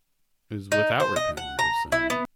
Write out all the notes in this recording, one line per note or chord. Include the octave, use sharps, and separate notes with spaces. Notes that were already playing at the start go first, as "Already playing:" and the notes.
D#4
C5
D#5
F#5
A#5
E4
B3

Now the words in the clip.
is without repentance of sin.